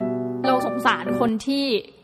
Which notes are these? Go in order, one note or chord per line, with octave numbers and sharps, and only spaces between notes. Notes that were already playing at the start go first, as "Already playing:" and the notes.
Already playing: B2 G3 E5
D5 G5
D5
B2 G3 D5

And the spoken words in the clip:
เราสงสารคนที่